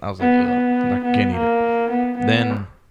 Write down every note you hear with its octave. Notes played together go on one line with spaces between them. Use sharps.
B3
B3
B3
A#3
B3
B3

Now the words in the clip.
I was like, ugh, I can't eat it. Then